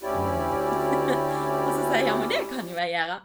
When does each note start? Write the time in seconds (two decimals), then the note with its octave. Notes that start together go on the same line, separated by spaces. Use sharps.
0.03 D2 C#4 E4 G4 D5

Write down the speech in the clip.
Mm. Og så sier jeg ja, men det kan jo jeg gjøre.